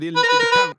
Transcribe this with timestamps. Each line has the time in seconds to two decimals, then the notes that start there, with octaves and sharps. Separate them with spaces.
0.16 B4
0.23 A#4
0.28 B4
0.39 A#4
0.52 B4